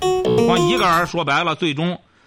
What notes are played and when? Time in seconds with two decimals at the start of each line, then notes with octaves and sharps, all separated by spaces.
0.02 F#4
0.25 B1
0.38 A#3
0.57 F4
0.77 C#6
0.93 A5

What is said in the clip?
你光一个儿说白了，最终